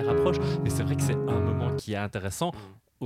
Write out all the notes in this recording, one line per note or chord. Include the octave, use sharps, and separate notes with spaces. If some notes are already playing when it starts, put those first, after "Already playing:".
Already playing: C#3 G#4
E2 E4
C#3 F#3
F#2
C#3 G#3 C4
F#2 D#4
C#3 G#3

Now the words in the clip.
rapproche. Mais c'est vrai que c'est un moment qui est intéressant Mm.